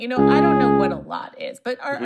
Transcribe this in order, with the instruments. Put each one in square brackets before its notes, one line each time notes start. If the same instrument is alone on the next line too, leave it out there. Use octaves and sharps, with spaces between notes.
[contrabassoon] C#2 [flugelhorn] G#4